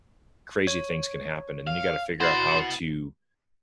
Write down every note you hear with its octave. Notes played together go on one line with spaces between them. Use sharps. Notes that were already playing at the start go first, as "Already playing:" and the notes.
C#5
F5
B3 C4 E4 F#4 C5 A6 C7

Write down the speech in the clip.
crazy things can happen. And then you got to figure out how to